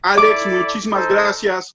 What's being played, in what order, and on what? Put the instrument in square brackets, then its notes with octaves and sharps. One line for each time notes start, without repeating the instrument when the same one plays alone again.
[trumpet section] E4 A4 D5 [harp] D6
[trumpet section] D#4 A4 C5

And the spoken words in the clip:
Alex, muchísimas gracias.